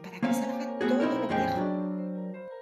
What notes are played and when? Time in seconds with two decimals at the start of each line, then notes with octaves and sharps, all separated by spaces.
0.23 A#3 C4 C#4 F5
0.81 A3 B3 F#4 G#4
1.00 B1 C4 D#4 E4 A#4
1.29 E2 A2 F3 G#3 C#4 G5
1.56 F#3 D4